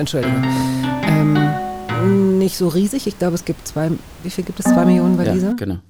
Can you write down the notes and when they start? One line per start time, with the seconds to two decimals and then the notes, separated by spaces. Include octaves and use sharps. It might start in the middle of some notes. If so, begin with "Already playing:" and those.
0.23 C3
0.43 A#5
0.83 D4
1.03 G#3
1.35 F#4
1.89 A#2
4.65 F#3 B3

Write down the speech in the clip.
entschuldige. Ähm, nicht so riesig, ich glaube, es gibt zwei, wie viel gibt es? Zwei Millionen Waliser? Ja, genau.